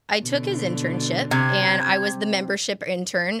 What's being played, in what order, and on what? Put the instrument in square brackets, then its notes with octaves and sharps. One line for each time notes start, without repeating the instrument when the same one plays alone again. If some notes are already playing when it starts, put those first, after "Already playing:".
[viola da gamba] B2 D3
[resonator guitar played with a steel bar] C3 [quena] G#6